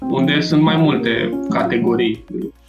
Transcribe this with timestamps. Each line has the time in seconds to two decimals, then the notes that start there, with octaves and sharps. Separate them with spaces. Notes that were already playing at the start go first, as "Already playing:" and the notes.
0.02 C4
0.17 F3
0.33 D#4
0.50 F3
0.67 F#3
0.84 C3
1.00 A#3
1.16 F4
1.32 C#4
1.50 F#3
1.65 F4
1.82 F#3